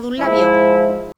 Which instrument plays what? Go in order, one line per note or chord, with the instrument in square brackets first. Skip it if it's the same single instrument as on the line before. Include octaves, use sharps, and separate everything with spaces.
[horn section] G#2 F3 E4